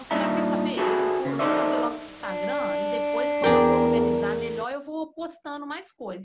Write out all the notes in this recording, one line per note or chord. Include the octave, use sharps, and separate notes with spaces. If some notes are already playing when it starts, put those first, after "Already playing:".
G2 A#2 D4 D#4 E5 A#5
F#4 G#4 A4 B4 E5 G#5
C#3
D#4 A4 A#4 C5 D5 E5
D4
E2 G#4 A#4 D5 G5